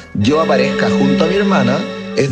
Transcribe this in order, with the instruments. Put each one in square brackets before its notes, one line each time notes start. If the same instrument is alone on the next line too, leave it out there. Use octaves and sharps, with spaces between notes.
[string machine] G3 A4 C#5 E6 A#6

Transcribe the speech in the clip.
yo aparezca junto a mi hermana es